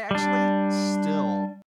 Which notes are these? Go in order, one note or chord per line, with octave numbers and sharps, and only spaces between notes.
G3 D4